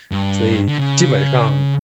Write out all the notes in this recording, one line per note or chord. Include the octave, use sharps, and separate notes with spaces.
G2
D3
C#3